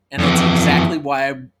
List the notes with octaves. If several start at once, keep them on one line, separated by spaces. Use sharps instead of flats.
F2 E3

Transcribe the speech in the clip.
and it's exactly why I,